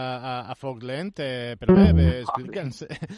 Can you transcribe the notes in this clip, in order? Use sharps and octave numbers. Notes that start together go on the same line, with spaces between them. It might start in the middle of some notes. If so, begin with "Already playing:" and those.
F#3
G3
E2